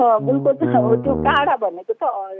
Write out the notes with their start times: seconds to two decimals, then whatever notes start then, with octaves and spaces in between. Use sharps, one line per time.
0.19 C#3
0.62 B2
1.04 D#2